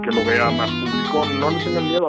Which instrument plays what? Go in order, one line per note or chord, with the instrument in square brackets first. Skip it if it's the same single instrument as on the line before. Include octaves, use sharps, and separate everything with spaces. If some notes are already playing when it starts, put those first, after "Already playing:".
Already playing: [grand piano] G#3
[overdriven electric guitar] A4
[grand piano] G2
[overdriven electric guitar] A4
G#4
[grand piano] E3
[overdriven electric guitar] E4
[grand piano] B3 [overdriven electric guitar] F4
[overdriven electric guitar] F#4
[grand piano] G#3
[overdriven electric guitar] G4
[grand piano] G2
[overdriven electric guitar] A4
[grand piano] E3 [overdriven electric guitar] G#4
[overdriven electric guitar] G4
G#4
[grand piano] B3
[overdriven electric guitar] G4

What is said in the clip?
que lo vea más público, no le tengan miedo,